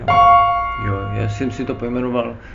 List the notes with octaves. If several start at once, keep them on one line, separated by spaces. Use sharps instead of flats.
F5 C#6